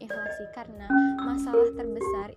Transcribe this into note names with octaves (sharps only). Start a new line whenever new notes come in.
D5
D#5
C#4
E6
A#4
G4